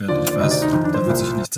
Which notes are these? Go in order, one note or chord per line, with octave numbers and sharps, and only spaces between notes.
D#2 D3 F3 D5
D5
D2 C3 D#3 D#5
D5
D#4
F2 D#3 D#4
D4
C5
C2 A#2 F3